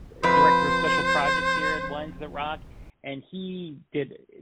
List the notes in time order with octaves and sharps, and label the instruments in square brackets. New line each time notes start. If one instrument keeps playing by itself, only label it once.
[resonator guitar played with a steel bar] F2 B4 [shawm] C5